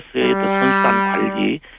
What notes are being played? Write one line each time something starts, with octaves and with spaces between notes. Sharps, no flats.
G3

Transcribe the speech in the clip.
또 선수단 관리